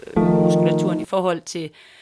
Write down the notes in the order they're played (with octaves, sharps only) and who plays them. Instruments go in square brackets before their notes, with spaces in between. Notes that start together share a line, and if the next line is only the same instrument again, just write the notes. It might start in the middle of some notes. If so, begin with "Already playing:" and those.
[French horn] D#3 [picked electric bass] F3 A3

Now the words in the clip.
øh, muskulaturen i forhold til